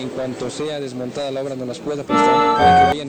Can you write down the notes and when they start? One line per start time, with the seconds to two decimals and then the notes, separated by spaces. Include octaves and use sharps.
2.11 A#3 D4 E6
2.58 F2 C#3 F#5 G6